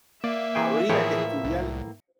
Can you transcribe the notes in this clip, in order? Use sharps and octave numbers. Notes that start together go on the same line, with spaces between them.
A#3 D5 E5
E3 G#4 G5
A2 E3 F3 A#3 G#4 B4 C#5 G5
C2